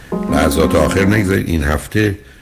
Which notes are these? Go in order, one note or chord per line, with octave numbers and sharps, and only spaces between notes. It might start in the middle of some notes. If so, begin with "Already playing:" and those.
F#3 G#3
C4
C#4
C4
F#3
C4
F3
D#4